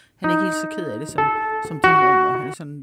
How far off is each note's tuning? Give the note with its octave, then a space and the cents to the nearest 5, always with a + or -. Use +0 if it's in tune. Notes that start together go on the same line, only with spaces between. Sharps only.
D#4 +5
A4 -15
F#4 +10